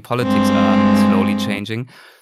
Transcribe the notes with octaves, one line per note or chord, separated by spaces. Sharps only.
G2 G#3 C4